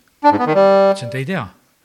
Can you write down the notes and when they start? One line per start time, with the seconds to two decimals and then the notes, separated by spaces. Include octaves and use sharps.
0.24 D4
0.32 G#2
0.39 B3
0.47 D#3
0.54 G3